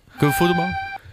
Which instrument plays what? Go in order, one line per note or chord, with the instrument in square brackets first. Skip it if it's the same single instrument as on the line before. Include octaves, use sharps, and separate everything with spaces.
[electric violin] G5